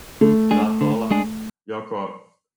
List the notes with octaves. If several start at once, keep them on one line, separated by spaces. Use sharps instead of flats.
D3 A3
G#3 D4 G#4
D3
G#3 D4 G#4